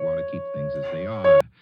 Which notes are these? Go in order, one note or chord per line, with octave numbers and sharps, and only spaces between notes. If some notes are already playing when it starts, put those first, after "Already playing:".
Already playing: C#5
C#5